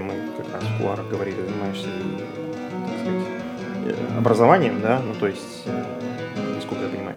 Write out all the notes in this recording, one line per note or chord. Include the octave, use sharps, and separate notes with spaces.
A#3 D#4
F#3
A#3 D#4
A2
E3 A3
A2
E3 A3
A2
E3 G3
A2
E3 G3
D#3
G3 B3
D#3
G3 B3
F#3
A#3 C#4 E4
F#3
A#3 C#4 E4
E2
B2 G3 A#3
E2
B2 G3 A#3
A#2
G3 B3 D4
A#2
G3 B3 D4
F3
A#3 D4
F3
A#3 D4
E2
B2 G#3 B3
E2
B2 G#3 B3
E3
G#3 C4 D#4 G4
E3
G#3 C4 D#4 G4
F3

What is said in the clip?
мы как раз в куларах говорили, занимаешься и, так сказать, э, образованием, да, ну то есть, э, насколько я понимаю,